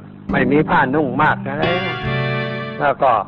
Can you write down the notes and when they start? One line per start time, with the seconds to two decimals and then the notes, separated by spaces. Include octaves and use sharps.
0.29 B2 E3 G3 C4 D4
1.63 B2 F#4 G4 F5 G#6 A6 D7
2.02 C3 F#3 A3 D5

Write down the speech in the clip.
ไม่มีผ้านุ่งมากอะไรแล้วก็